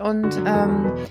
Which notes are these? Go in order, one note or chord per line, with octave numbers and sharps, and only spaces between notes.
D3 F#4
F#3
E2 A4
E2
B2 B4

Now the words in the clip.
Und ähm,